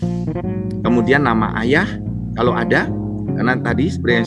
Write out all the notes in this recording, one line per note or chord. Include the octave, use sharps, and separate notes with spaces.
A#1 F3
D#3
F3
G#2 F#3
A#1 F3
A#1
G#2
A#1
A#1 F3
G#2
C#3 F#3
F2
F3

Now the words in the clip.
itu. Kemudian nama ayah, kalau ada, karena tadi seperti yang